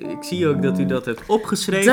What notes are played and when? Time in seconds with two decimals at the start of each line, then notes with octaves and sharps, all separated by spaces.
0.03 D4
0.31 G2
0.53 F#2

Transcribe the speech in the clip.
Ik zie ook dat u dat hebt opgeschreven.